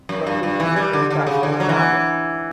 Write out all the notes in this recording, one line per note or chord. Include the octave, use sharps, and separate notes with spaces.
F#2
G2
G2
E3
G3
D3
D3
C#3
D3
F#3
E3